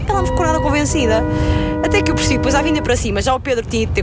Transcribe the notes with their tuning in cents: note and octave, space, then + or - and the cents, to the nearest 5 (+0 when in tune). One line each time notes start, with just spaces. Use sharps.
C4 -30 B5 -45
G3 +0 D#4 -25 B4 -25